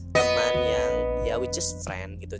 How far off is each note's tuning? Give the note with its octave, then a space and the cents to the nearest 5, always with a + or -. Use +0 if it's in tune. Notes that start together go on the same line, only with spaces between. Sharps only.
B3 +0 D#5 +0